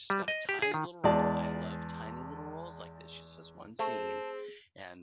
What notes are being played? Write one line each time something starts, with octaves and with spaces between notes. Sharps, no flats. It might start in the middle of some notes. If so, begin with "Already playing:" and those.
G3
D#5
G4
G#4
D#3
E2 G#3 D5 A5
A3 C4 G#4 A5